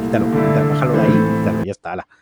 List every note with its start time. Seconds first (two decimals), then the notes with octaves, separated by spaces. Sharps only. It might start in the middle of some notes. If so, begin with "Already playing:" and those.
Already playing: C2 A#2 A3
0.32 D3 A3 E4
0.94 A2 E3 A3 C4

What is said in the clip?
Quítalo, quítalo bájalo de ahí y quítalo, ya está,